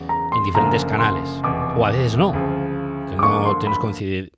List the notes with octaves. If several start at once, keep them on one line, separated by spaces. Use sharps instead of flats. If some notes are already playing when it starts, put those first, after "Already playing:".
Already playing: E2 C#3 F#3
A#5
C6
F#1 F#2 D3 F3 A#3 A#5
C6
F1 E2 B2 D6
D2 C#3 F3
D6
G2 D3 F3 A#3 D4 C#6
C6
B5